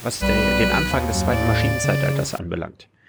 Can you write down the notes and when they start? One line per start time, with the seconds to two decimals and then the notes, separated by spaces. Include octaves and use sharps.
0.22 B1 G3 B4
0.89 D#2
1.14 F#2
1.32 A2 D5
1.84 C#3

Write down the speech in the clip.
was der, den Anfang des zweiten Maschinenzeitalters anbelangt,